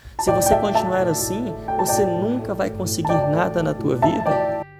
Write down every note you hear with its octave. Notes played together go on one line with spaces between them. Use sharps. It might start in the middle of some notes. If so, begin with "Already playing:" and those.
A5
A2 D5 G5
G5
A3 E5 A5
A3 E5 A5
A2
A2
A3
A3 G5
A5
A2 D5 G5
A2
A3
A3
A2
A5
A2 D5 G5
A3
A3
A2
A2 E5 A5
E3 D5 G5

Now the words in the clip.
Se você continuar assim, você nunca vai conseguir nada na tua vida.